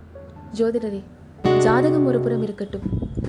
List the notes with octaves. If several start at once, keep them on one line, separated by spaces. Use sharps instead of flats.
C3 G#3 D4 F#4